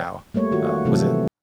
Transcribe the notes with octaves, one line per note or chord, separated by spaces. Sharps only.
G3 A3 A#3 C#5
D#3 F4 F#4
C3 E3 F#3 A3 C4 A4